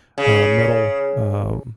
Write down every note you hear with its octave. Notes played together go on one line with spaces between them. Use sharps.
C#3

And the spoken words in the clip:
uh, metal uh,